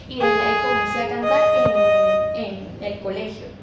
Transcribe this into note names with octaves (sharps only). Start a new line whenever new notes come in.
G#4
D#5
D#5